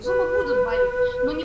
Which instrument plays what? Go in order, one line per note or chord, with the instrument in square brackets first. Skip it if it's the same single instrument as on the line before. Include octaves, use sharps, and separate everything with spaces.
[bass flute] B4